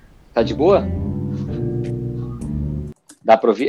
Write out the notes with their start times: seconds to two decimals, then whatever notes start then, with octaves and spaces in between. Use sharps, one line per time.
0.40 D2 C3 D4
0.71 F2 G3
0.96 C#2 G2
1.48 B1 A#2 D3
2.39 D#1 D2